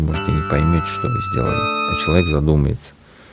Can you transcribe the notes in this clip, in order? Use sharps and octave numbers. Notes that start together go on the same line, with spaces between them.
G2 E6 E7 F#7
A3 D4 D#6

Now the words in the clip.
может, и не поймете, что вы сделали, а человек задумается.